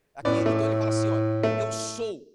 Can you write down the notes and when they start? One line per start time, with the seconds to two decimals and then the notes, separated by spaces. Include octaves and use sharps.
0.25 A2 B3 C#4 D5
0.46 A3
1.43 A3